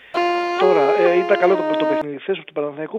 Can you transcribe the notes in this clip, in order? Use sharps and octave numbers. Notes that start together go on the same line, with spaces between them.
F4
G#4
F4
D#4